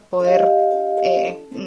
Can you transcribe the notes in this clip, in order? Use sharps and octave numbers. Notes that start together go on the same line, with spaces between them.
G4 D#5 F5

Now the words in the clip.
poder eh,